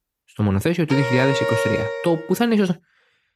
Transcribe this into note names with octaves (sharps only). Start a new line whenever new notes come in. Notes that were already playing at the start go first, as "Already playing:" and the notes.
A#4 C#5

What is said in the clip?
Στο μονοθέσιο του 2023. Το που θα είναι ίσως